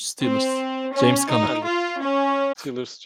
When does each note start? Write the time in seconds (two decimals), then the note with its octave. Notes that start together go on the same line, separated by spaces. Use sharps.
0.21 C4
0.93 C#4
1.29 D#4
1.65 F4
2.00 C#4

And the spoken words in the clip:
Steelers. James Conner. Ben de Steelers